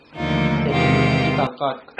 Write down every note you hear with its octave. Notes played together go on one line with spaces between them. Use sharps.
D#2 D3 F3 A3 D#4 F4
E2 C3 D#3 G#3 F4 G4